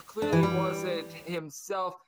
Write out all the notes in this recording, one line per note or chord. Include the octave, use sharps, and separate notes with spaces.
D4
E3
G3